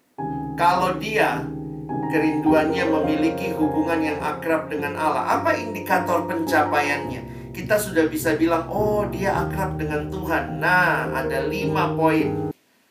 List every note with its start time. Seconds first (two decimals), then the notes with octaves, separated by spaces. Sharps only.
0.18 C#2 C3 D#3 G3 G#5
0.75 C#2 C3 D#3 G3
1.33 C#2 C3 D#3 G3
1.89 C#2 C3 D#3 G3 G#5
2.03 A#5
2.15 G#5
2.46 F2 C#3 G3 G5
2.70 A#4
2.78 C5
2.87 C#5
2.96 D#5
3.03 F2 C#3 G3 F5
3.24 A#4
3.42 A#4
3.61 F2 C#3 G3 G#5
3.74 A#5
3.86 G#5
4.18 F2 C#3 G3 A#5
4.76 G2 F3
5.33 G2 F3 A#5
5.90 G2 F3 A#5
6.47 G2 F3 G#5
6.66 A#5
6.86 G#5
7.04 C2 A#2 G3
7.62 C2 A#2 G3
8.19 C2 A#2 G3
8.75 C2 A#2 G3
9.33 D#2 D#3 G3
9.91 D#2 D#3 G3
10.38 F5
10.48 D#2 D#3 G3 G5
10.96 A#4
11.04 D#2 D#3 G3 C5
11.23 A#4
11.44 G#4
11.62 G2 D#3 G3 A#4
12.19 G2 D#3 G3 G#4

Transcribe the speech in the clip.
Kalau dia kerinduannya memiliki hubungan yang akrab dengan Allah, apa indikator pencapaiannya? Kita sudah bisa bilang, oh dia akrab dengan Tuhan. Nah, ada lima poin.